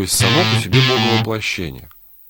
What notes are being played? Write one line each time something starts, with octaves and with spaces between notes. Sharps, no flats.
A#2
A2
C3
A2